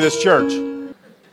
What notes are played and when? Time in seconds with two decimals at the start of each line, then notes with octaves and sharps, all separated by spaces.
0.01 E4 A#4
0.39 C#4